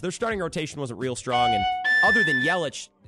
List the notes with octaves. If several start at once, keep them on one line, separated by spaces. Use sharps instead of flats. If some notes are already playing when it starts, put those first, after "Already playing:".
F#5
A6